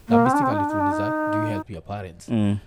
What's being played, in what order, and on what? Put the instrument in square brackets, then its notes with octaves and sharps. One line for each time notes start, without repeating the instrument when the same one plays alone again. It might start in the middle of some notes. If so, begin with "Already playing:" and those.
[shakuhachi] A#3
C4
D4
C4
D#4
D4
D#4
D4
D#4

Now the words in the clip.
lambistic alituuliza do you help your parents Mm.